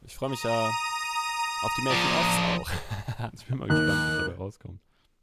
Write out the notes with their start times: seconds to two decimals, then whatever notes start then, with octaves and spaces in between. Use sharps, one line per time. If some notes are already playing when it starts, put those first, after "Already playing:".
0.21 A#5 D#6 D#7
1.91 F3 D5
3.70 D#2 F#6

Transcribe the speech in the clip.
Ich freue mich ja auf die Making-ofs auch. ich bin mal gespannt, was dabei rauskommt.